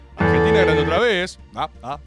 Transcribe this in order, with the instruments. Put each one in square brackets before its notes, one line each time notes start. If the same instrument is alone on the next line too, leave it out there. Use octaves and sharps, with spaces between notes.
[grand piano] E2 [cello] A4